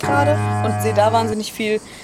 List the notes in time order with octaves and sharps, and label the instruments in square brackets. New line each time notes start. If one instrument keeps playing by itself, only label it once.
[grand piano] G#2